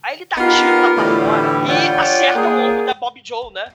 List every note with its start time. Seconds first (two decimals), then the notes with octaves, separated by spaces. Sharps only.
0.38 B3 D#4 F4 G4 A#4
0.97 A2 D3 E3 G3
1.68 F4 C#5 D5 F#5 G5
2.35 A#3 G#4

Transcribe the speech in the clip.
Aí ele dá tiro lá pra fora e acerta o ombro da Bob Joe, né?